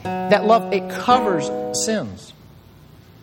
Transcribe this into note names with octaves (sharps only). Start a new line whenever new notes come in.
F#3
G#3 B3 D#4